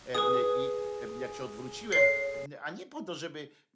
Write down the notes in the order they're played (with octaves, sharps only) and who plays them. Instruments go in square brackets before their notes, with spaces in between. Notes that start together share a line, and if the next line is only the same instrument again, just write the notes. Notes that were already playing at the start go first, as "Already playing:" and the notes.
[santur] G#4 [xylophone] B4 D#6
[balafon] A4 C#5 [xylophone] C7